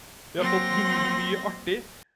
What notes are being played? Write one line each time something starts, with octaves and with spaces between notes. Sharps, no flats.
F#3 A#3 C4 C6 A#6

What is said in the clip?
Vi har fått mye artig.